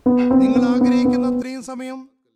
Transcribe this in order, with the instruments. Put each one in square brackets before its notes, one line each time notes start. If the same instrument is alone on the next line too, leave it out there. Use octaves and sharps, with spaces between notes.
[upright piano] B3
C4
B3
B3
B3